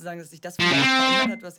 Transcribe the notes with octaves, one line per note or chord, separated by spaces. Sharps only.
F3
C#3
C4